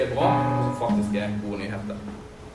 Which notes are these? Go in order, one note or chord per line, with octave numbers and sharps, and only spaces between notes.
B2 D4 C5 C#5 G#5 B5
G#3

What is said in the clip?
er bra, og som faktisk er gode nyheter.